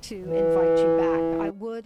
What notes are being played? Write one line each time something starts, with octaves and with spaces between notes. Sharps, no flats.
E3